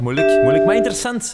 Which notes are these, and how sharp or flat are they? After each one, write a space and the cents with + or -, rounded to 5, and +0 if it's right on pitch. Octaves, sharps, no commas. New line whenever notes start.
D4 +0 G4 +5 E5 +0